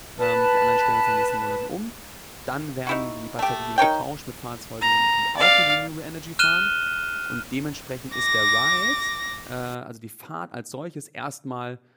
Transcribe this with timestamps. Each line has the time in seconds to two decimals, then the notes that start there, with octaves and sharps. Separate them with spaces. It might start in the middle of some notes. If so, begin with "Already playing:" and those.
0.18 B4 A5
2.87 D#4 E4 F#4
3.39 A3 G4
3.78 D#4 A#4 C#5 G5
4.81 A#5
5.37 D5 F5
6.39 F6 F#6 D#7 E7 G7
8.14 D6 A#6